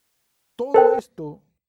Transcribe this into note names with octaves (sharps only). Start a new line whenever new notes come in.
A4 A#4 C5 G5